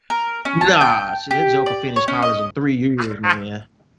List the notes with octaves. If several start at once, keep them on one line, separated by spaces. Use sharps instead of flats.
A#4
C#4
A5
G5
G4
D5
C#5
C#4
D#5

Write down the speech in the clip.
Nah, she that joker finished college in three years, man.